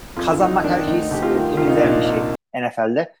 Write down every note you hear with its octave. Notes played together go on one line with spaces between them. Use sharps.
F2 F4
F2 D#4
D#3 D4
D2 D#4
D2 G4
F4
D#3
C2 F4
D#4
A#2 D4
D#4
C2